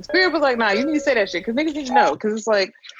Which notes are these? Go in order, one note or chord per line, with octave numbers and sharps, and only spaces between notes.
D5
B4 C#5
E5 G5 G#5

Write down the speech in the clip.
Spirit was like, nah, you need to say that shit because niggas need to know because it's like,